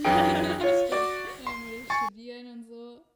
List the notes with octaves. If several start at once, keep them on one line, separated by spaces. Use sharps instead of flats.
F#2 E3 G#4 G5 G#5 D7
F4 C#5
F#4 D5 D6
C6
G#5 C6 C#6 A6